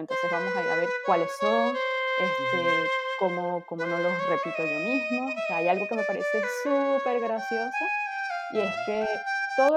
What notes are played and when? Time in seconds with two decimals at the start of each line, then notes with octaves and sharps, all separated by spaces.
0.08 C5
0.33 B4
1.03 C#5
1.38 C#5
1.73 C5
3.78 B4
3.84 C5
4.19 C#5
4.43 E5
4.54 D#5
5.25 D#5
5.35 E5
5.45 D#5
5.90 D#5
5.96 D5
6.18 D5
6.43 B4
6.65 C#5
7.36 G5
7.72 G#5
8.06 G5
8.30 F5
8.53 E5
8.77 F5
9.01 G5
9.25 G5
9.48 G5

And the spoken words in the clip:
entonces vamos a ir a ver cuáles son, este, cómo, cómo no los repito yo mismo. O sea, hay algo que me parece súper gracioso y es que todo